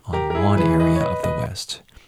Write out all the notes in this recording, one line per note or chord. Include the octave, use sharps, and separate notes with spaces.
G4 A#4
A#4
E4 G#4
E3 G#4 B4
B4 D#5
C#5
B4 D#5
B4 D#5